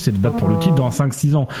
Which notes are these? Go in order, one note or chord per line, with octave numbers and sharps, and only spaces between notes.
D3
A#3
E3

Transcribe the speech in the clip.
c'est de battre pour le titre dans 5 6 ans.